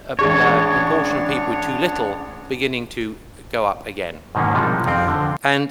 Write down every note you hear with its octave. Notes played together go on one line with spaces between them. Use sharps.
A1 G#3 D4 C#5 C#6
G#2 B2 D#3 A#3 C#4
C3 F3 G3 G#3 D#4
F2 F3 C4 G5
D3